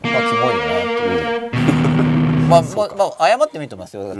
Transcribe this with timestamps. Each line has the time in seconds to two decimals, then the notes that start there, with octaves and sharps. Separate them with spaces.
0.05 A#3
1.53 D#2 B2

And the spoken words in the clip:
まあキモいよねって言って、うん。まあまあ、まあ、謝ってもいいと思いますよ。